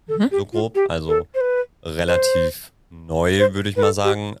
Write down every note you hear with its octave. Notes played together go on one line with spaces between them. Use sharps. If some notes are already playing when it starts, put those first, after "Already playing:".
A4
G4
F4
G4
A4
C5
B4
C5
C5
B4
A4
G4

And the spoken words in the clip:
Mhm. so grob. Also relativ neu, würde ich mal sagen.